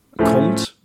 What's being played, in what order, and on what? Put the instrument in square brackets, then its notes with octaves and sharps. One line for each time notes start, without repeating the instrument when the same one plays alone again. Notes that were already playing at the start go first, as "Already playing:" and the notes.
[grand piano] A2 F3 A3 C#4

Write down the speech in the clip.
kommt.